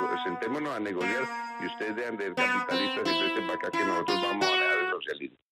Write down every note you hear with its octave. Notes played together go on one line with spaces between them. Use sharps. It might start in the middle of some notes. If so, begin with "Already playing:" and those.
Already playing: B3
A#3
B3
C4
E4
E4
F4
F#4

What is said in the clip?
sentémonos a negociar y ustedes dejan de ser capitalistas y presten para acá que nosotros vamos a manejar el socialismo.